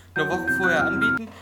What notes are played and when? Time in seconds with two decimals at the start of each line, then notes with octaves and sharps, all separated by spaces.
0.16 F#3 G6
0.32 E2
0.47 C3 G6
0.64 F#3 F#6
0.79 E2 F6
0.95 C3
1.02 F6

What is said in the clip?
eine Woche vorher anbieten.